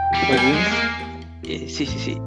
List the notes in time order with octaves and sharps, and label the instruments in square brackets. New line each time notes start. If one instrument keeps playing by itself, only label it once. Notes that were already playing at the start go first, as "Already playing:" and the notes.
Already playing: [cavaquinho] G5
[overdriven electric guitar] G3
[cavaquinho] G5
[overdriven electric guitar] G3 [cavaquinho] G#5
[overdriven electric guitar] G#3
A#3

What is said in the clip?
Eh, Sí, sí, sí.